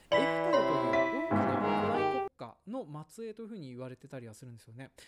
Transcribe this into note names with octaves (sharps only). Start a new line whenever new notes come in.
E3 D5 B5 B6 F#7
C3 E4 C#5 C6
E5 B6
G1 G#2 C3
D#3 G#3 A#4
G4 G5